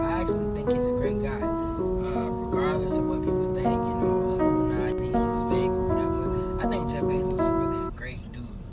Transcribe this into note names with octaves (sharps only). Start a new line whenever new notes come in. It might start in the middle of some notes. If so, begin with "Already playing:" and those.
Already playing: E4
G#3
B3
G#3
E4
F#3
A#3
F#3
D#4
F#3
A#3
F#3
D#4
F#3
A#3
F#3
E4
F#3
A#3
F#3
E4